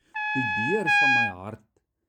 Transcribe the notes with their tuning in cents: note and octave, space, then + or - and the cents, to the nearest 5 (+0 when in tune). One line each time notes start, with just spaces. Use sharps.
G#5 +40
G#5 -20